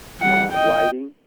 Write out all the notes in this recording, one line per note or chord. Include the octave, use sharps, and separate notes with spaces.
G3 F#5
D#5 G5